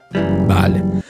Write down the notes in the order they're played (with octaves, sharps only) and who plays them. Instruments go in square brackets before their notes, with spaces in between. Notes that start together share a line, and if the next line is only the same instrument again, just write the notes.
[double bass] F#1 [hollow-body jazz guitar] F#2 E3 G3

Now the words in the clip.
بله